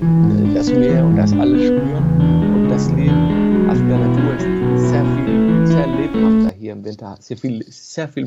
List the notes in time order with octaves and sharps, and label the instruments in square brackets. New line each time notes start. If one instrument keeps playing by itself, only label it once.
[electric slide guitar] E3
G#2
D4
B3
E3
G#2
D4
B3
C#3
E2
D4
G#3
C#3
E2
D4
G#3
F#3
B2
E4
C#4
F#3
B2
E4
C#4
A3
E3
E4
C#4
A3